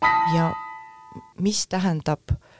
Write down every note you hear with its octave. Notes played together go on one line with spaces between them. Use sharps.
A5 B5 D#6 A#6 B6